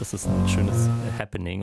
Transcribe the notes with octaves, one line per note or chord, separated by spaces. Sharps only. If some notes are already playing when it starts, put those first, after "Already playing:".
F#1
A#2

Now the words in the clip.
das ist ein schönes äh, Happening.